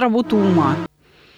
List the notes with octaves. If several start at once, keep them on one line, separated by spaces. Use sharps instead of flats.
G#2 F3 D#4 E4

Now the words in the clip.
работа ума